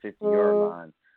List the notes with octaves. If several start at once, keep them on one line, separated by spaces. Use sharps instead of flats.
G#3